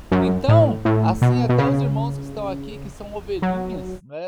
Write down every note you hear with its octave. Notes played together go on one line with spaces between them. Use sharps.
F#2
A2
A2
B2
B2
C#3
F#3